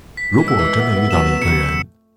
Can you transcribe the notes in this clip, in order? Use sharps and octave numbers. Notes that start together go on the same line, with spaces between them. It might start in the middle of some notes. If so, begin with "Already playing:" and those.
B6
E3 G#3
E6
E3 G#3
B3 E6
B3
F#3 B3 E7
C#3 F#3 C#7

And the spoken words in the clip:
如果我真的遇到了一个人，